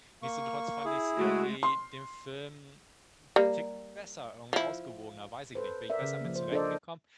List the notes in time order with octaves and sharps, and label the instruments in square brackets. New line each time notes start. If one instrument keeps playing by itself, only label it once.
[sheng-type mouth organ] A#3 C#6
E4 G#4
[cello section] G#3 A3 [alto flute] F#4
[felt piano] C6
[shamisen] G3 A#3
F3 E4
[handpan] A4 B4 C5
A#4 D5 E5
C#3
F3 A#3
C5
D4 A4 A#4 C5 D5 D#5